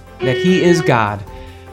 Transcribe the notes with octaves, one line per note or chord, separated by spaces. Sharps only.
F#4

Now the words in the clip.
that He is God,